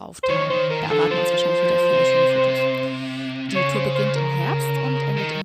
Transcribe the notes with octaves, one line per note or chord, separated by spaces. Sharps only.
C5
D#3 C#5
D#3 C5
D#3 A#4
D#3
D3 A4
F3 C5
C3
C3
C#3 C#5
C5
C5
A#4
D#3